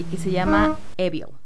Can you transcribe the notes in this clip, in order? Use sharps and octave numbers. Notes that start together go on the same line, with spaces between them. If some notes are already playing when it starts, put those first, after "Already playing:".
Already playing: E3
D#3 D#4
G2